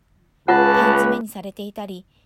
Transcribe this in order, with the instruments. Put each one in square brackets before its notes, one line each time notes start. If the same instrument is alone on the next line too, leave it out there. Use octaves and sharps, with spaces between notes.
[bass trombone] C#2 [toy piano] F4 F#5 [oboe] B4 [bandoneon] A5